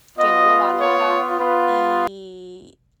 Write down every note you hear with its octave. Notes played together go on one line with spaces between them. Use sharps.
B3 F4 D#5
C#5
B3 F4 B4